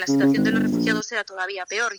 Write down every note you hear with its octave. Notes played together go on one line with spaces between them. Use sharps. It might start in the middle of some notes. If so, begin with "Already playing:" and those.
C#3
C#3
G#1
G1
A#1